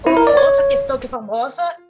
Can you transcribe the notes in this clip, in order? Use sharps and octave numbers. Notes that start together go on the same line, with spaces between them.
E4
A#4
D5
C#5